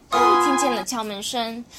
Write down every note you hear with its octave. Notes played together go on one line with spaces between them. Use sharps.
B3 F4 G#5 C6 D#6